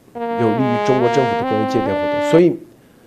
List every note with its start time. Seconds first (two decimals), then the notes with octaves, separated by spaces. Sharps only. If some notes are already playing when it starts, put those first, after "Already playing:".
0.16 A#3
0.59 G#3
1.01 A#3
1.43 C4
1.86 D4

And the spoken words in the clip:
有利于中国政府的关于间谍活动，所以